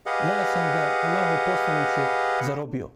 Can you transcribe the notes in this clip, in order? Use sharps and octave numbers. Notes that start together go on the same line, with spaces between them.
G4 G#4 B4 D#5 F5 F#5